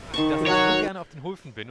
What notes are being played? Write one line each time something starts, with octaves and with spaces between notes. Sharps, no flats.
D#3 A5 C#6
F#3 F#4 C#5